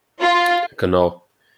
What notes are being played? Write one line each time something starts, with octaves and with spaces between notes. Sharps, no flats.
F4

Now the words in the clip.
Genau.